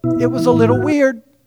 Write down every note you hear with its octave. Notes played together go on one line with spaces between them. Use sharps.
B2 E4
B2
E3
A2
F#4